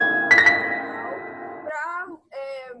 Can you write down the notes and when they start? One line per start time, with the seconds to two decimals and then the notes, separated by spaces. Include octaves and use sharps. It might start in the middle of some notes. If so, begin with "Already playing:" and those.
Already playing: G#6
0.31 B6
0.38 A#6
0.46 B6